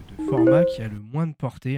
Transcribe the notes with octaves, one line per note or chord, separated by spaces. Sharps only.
D#4
G4
E4
C5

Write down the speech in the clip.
formats qui a le moins de portée.